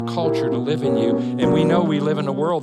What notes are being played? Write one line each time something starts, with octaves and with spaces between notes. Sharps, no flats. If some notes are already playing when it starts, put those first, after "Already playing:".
Already playing: A#2
A#3 E4 G4
B2
A#3 C#4 G4
B2
F#3 A#3 D4
G3